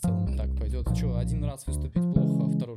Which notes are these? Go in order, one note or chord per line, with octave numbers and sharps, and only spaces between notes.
G2 F3
C2
B1 A#2 F3
D2
F3
C#3 E3 G#3 C#4